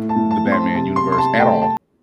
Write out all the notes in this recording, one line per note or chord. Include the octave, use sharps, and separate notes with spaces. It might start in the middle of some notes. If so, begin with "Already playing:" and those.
Already playing: A2
A5
A2
A5
C4
C6
C3 A5
C6
C3
C6
A5
A3
G5
A5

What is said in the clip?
the Batman universe at all.